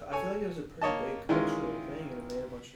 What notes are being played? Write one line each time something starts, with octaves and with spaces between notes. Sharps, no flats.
A4 C#5 G#5
A#3 C#5 D#5 A5
D#3 E3 G#3 C#4 E4 F4